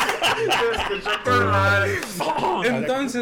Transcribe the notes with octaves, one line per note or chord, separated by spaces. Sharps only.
C3
G2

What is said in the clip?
Entonces,